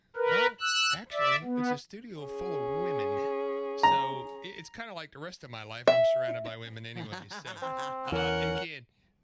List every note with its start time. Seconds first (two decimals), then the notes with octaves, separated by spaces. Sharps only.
0.16 A#4 B4
0.61 E6 F#6
1.12 D5 E5
1.44 B3
2.22 C#4 G#4
3.83 A#5
5.88 E5
7.62 C4
8.12 E2 E3 C#4 A#4 F#5